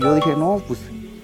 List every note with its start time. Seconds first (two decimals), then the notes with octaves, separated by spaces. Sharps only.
0.01 B4 D5 G5 E6
0.22 C#6